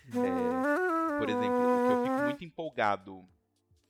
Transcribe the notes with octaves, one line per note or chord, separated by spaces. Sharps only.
B3
C4
B3
C4
D4
F#4
E4
D4
B3
C4
D4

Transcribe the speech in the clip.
É, por exemplo, o que eu fico muito empolgado